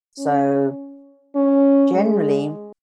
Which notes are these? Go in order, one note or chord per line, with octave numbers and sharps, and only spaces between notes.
C#4
C#4
G#3